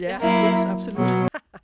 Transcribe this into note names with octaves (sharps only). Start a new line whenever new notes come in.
F#3 A#3 E4
B2 F#3